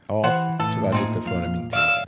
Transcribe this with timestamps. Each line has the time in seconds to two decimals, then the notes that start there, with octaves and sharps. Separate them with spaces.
0.24 C3 E3 C5 F#5
0.60 A2 E3 A4
0.92 A#2 C4 D#4 G#4
1.25 F2 F5
1.73 C#5 D5 E5 F5 E6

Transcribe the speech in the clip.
Ja, tyvärr lite före min tid.